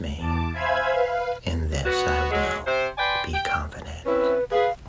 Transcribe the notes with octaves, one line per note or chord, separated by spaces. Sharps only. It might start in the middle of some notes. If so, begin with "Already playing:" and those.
E2 A5 D6
C5 E5 F5 G#5 B5 G#6
B4 F5
B3 F#4
F#3 G#3
C3 C5
B4 D5 G5 G#5 C6
G5
C4 C#4 E4 B4
G#4 B4 F5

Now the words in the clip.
me, in this I will be confident.